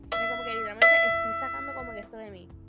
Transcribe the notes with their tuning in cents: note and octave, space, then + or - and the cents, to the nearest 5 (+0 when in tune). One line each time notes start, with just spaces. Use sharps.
E5 +20
E5 +20